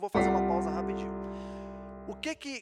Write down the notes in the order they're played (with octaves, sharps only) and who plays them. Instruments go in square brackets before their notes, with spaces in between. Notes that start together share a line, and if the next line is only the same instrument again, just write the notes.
[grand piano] C2 B6 C7 [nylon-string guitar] F4 G4 F#5 [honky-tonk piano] A4 D5